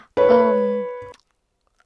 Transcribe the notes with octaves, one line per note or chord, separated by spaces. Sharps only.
B4 C#5